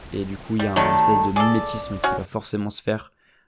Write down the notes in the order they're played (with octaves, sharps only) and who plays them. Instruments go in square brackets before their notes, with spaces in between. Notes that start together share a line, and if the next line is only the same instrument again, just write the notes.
[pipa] G3
[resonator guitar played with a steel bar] D#3 A3 A4 [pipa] F#3 G3
[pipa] G#4 A4 [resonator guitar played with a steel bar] D5
[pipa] C#4 F#4